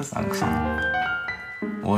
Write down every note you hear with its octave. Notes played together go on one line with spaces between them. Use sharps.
G3
D#2
C5
G6
F#5
F6
B6
G#3